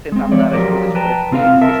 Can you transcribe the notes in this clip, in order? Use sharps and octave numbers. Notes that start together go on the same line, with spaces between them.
G#3 C4
F3 C#5 D5
F3 F#3 G4 G#4 A#4 D5
B4 G5 A5 A#5
C3 C4 F4 A#4 F5
A#4 E5 A5